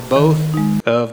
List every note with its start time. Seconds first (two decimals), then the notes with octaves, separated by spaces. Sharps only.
0.16 D#3
0.54 G#3 D#4